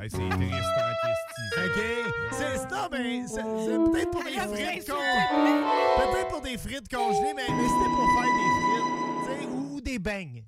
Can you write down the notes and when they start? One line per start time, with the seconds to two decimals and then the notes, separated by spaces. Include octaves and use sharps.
0.14 F#2
0.52 E5
1.36 G#6
1.52 A#4
2.32 C4
2.91 B3
3.30 A3
3.67 E4
3.96 F4
4.36 G#3
4.97 F#5 B5 A6
5.29 D4 D#4 A#4 C#5
5.63 F#4 A4 B4 C5 E5 C6
6.98 G#4 G5
7.48 B2 D#3 E3 B5